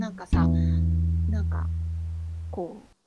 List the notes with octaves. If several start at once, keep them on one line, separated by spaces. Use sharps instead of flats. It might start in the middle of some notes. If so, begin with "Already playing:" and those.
E2 D#4